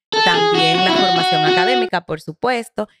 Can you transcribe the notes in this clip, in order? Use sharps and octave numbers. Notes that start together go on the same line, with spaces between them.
A4
G#4
F#4
F#4
E4
F#4
F#4
F#4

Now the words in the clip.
También la formación académica, por supuesto.